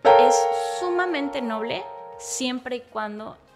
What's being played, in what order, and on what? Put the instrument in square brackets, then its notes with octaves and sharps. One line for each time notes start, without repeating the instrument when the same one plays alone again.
[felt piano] A4 A#4 C#5 F5 G5 A#5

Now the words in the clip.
es sumamente noble siempre y cuando